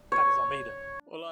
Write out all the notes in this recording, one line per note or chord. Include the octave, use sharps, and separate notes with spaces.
C#5